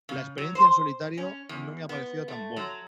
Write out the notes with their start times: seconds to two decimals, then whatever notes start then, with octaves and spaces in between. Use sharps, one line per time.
0.09 C#3
0.38 F#3
0.55 C5
1.18 C#4
1.49 E2
1.89 B3
2.28 A3
2.57 F#3